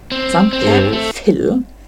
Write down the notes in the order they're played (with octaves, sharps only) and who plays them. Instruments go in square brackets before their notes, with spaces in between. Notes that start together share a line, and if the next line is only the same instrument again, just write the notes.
[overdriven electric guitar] C4
C4
A3